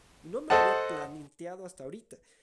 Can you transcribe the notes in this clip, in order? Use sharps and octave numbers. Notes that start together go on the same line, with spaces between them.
A4 C5 D#5 F#5 A5